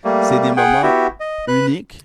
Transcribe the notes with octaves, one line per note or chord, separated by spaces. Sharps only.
G3 A3 A#3
G#4 F#5 G5
B3 E4 F#4 G4
D#5
B4 F#6